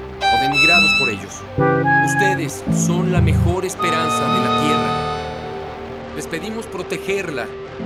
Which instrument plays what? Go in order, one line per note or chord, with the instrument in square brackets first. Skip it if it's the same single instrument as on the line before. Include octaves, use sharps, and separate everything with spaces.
[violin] G5
E6
[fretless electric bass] C#3 E3 [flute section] G4 B4
[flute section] G#5 G#6
[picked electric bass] E3 A3 C#4
E2 A2 C#3 F#3
[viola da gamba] A#2 D#5 [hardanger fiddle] A4 F#5 [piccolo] D#6